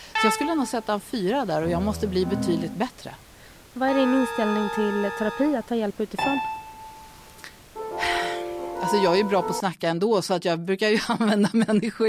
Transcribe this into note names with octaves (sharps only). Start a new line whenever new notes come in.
A4
E2
A#2 G#3 B3 C4
A#4 G#5 A5 D#6
A5
A4 C5
G3 F4
C#4 C5
A#4 B4 A#5
B3 A4 A#4